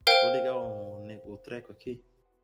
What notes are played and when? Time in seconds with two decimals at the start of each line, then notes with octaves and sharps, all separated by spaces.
0.07 A#4 C5 F5 G5